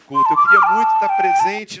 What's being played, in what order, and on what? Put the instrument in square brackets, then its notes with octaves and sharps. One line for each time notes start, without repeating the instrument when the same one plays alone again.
[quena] C6
A5
D6
F6
D6
G5
A5
G5
A5